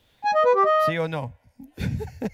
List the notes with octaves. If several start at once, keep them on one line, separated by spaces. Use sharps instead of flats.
G#5
D#5
B4
G4
D#5